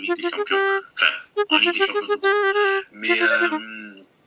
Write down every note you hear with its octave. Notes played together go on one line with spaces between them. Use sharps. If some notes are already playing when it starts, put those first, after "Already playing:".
F4
F4
G#4
G4
G#4
D#4
F4
G4
G#4
G#4
G4
G#4
G4
G#4
G4
F4
F4
D5
F4
D#4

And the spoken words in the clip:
Ligue des Champions. Enfin, en Ligue des Champions tout court. Mais euh,